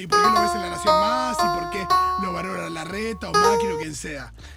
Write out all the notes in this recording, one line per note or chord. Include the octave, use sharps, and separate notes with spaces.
G#4
F#4
F4
D#4
F4
F#4
G#4
A#4